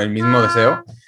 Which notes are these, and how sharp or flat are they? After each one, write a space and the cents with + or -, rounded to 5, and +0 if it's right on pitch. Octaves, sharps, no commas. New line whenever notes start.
F4 -30